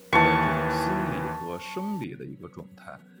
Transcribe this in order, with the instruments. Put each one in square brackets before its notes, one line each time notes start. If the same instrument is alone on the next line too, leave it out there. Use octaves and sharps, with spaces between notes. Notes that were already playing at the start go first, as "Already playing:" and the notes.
[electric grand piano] D#2 E3 [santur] A5 C#6